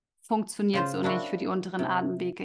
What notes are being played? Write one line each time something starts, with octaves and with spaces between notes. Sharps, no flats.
C#3 F4 C5
A#3 D4 E4 F#4
C3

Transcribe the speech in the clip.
funktioniert so nicht für die unteren Atemwege.